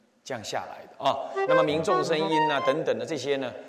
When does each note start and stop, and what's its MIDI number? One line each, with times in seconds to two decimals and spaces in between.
1.36 1.44 67
1.48 1.64 72
1.68 1.83 42
1.89 2.02 66
2.03 2.15 53
2.18 2.28 55
2.31 2.55 82
2.58 2.72 84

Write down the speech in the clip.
这样下来的啊。那么民众声音啊等等的这些呢，